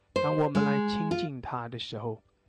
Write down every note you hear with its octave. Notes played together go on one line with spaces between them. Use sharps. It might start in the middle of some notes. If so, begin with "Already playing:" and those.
C5
G#3
F4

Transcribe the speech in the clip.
当我们来亲近他的时候，